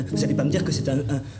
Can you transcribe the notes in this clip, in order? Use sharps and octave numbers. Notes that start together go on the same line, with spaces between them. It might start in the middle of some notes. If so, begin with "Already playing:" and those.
Already playing: F#2
D#3 G#3
F#2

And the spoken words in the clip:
vous n'allez pas me dire que c'est un, un-